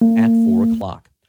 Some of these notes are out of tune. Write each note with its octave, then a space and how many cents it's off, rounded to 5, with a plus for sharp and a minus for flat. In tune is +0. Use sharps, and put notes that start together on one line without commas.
A#3 -35